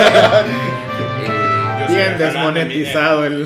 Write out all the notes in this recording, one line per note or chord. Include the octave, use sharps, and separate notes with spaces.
A2 D5
B2
C3 C5
B2
A2 D5
C3
A2 E5
G5